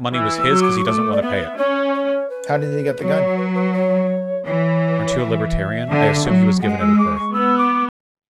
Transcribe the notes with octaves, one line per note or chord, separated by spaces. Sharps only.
E3 E6
E6
F#3
D6
C#6
A3 D6
D5
B3 E5
C#4 C#5
C#5
B4
F#3 C#5
B4
B4
C#5
E3 C#5
E5
D3
F#3
G#3 F#5
E6
D6
C#6
B3 E6
D6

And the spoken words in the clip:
money was his because he doesn't want to pay it How did he get the gun? Aren't you a libertarian? I assume he was given it at birth.